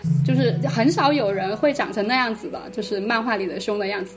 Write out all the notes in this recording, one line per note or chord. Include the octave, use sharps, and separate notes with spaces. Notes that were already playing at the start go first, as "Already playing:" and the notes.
C#3 E3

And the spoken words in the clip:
就是很少有人会长成那样子的，就是漫画里的胸的样子。